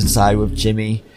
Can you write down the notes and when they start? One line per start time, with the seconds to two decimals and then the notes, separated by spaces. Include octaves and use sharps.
0.03 D1 C#4